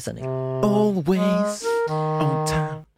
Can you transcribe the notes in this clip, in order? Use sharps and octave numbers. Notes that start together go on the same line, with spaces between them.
C3
G#3
A#4
D#3